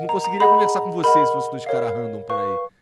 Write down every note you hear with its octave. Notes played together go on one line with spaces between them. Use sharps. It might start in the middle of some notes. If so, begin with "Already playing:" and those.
Already playing: A#4 D#5 F#5
A#5
A#5
G#4 D#5 F#5 B5
A#4 D#5 F#5 B5
A#4 C#5 F5
B4 F5 C#6